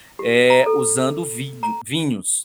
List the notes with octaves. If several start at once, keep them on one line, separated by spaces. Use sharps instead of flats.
G4
A#5
A4
A#5